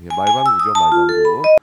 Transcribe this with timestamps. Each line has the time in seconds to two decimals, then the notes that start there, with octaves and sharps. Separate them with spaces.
0.10 G#5
0.27 G#5
0.46 E6
0.60 D#6
0.75 A5
0.92 F4
1.09 A4
1.25 B5
1.44 D#5